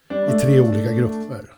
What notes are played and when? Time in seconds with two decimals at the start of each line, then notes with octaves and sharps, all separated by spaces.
0.10 G3 D4
0.27 A3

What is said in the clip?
i tre olika grupper.